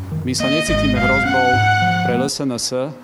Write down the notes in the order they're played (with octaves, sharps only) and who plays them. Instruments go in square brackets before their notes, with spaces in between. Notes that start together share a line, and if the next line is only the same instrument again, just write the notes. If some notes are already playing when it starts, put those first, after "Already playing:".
Already playing: [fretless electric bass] F#2
D#3
[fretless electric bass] A#3 [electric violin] D#5
[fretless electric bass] G#1 [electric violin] D#5
[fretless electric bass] F#2 [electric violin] F5
[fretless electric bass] C#4 [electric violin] F#5
[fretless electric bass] G#2
F3
A#3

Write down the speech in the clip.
My sa necítime hrozbou pre LSNS